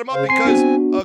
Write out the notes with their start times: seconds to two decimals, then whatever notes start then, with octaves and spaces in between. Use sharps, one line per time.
0.13 C#3 C5 F5
0.29 C4 G#5 C6 C7
0.45 B3 D4 F#4